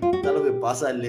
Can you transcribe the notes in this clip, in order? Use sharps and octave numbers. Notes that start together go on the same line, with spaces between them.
F4
F#4
G4